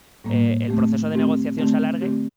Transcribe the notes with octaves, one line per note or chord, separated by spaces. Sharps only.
A2 G3 A#3
D3 A3 C4 G4
D3 A3 C4 G4
D3 A3 C4 G4
D3 A3 C4 G4